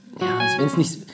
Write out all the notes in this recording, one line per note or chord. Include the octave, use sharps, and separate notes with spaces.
F#3 F4 F#4
F#3 F#4 G#5
C#4
B2 F3 C4